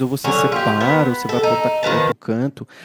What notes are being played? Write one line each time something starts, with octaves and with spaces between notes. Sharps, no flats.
D3 F#3 C#4 G#4
F4 G4
B3
A4
D#4
D#3 F3 B3 A5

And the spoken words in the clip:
Ou você separa, ou você vai para outro canto.